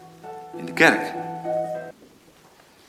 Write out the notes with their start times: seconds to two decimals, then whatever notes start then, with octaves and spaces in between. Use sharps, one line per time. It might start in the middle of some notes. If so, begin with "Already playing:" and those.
Already playing: E3 F#4
0.23 A4 F#5 A5
0.53 E3
0.68 A5
0.76 G5
0.84 B3 F#5 A5
1.09 G5
1.14 E3 F#5 A5
1.44 E3 D#5 F#5
1.64 D#5
1.74 B3 C5 E5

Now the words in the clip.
in de kerk.